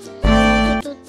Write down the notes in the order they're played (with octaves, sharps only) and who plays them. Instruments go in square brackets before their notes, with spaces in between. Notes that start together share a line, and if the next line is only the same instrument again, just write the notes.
[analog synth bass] G#1 [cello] A3 [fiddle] D5 G5